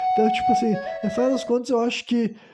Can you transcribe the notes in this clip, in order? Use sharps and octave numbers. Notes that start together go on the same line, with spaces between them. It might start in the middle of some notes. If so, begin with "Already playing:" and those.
Already playing: F#5
C#5
E5
E5
D#5
E5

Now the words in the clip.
Então, tipo assim, final das contas, eu acho que